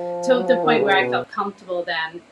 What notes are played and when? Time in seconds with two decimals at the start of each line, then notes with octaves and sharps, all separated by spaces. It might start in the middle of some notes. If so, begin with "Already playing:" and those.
Already playing: F3
0.36 F#3
0.46 F3
0.64 D#3
0.77 B2
0.82 C#3
1.00 B2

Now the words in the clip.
to the point where I felt comfortable then.